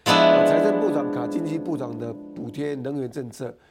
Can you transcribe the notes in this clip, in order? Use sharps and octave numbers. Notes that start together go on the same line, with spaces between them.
F3 G#3 B3 D4 E4